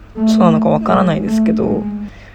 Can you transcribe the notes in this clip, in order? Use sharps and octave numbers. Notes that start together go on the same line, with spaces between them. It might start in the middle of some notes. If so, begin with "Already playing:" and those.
A3
G#3
A3
G#3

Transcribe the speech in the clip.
そうなのかわからないですけど